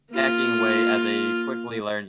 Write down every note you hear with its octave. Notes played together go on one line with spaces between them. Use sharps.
A#3 F4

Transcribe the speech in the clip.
backing away as they quickly learn.